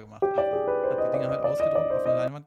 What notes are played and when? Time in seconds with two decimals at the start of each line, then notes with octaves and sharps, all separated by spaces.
0.22 G4
0.38 D5
0.53 G#4
0.68 B4
0.84 C5
0.98 D#5
1.14 D5
1.29 D#5
1.44 D5
1.60 D#5
1.75 D5
1.90 C5
2.06 D#5